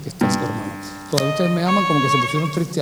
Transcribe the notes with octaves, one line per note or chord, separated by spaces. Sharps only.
G2
D#5
C#5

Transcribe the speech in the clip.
que está en tu hermano. Todos ustedes me aman como que se pusieron tristes